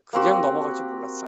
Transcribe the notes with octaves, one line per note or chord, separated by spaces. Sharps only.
A#3 C4 F#4 G4